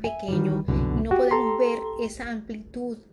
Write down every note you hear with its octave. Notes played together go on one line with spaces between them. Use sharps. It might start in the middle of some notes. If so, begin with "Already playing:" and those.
E5 G#5
D#3 E3 G3
C2 F#2 B2 D3
F#4 G4
A4 A#5 C6